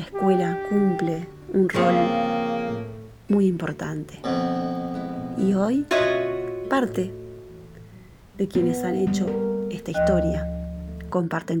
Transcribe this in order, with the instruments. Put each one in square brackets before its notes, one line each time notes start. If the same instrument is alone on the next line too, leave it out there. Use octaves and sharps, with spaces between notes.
[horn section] G4
[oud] C#3 F3 C4 [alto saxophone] A#3
[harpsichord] F2 B2
[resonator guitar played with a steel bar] F4 F#4 C#5 D#5 E5
[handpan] B3
G3
A#4
[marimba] D2 F3 D#5 G5 F#6